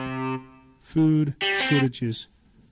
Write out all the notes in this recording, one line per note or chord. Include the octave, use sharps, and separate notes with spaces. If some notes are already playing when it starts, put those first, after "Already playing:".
Already playing: C3
G3
C4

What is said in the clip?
Food shortages